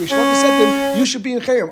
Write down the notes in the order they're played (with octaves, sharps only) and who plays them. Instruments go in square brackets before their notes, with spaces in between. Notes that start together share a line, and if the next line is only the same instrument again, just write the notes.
[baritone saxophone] C#4